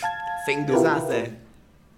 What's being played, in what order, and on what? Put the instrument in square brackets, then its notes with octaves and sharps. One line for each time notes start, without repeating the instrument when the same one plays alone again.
[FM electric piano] F5 A5 G#6
E4 F4 G4 A#4 B4